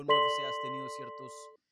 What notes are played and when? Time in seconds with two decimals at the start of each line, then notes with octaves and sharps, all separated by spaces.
0.08 A4 D5 C6 B6 F#7